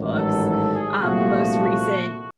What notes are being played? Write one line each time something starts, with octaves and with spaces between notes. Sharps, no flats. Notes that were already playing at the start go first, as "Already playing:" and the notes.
Already playing: A1 G#2 D#3 F#3
A4
A4
G#4
C2 A#2 F3 A3 F#4
F#4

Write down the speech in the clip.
books. Um, the most recent